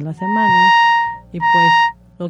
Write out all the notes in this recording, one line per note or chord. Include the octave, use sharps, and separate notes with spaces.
A#5
A#5